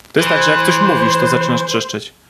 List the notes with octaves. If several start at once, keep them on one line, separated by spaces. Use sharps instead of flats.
E3 C5